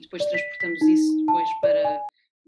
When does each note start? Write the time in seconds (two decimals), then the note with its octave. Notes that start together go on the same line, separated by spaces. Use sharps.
0.20 D5
0.34 B6
0.60 B6
0.81 D#4
1.28 A5
1.63 D5
1.85 G#5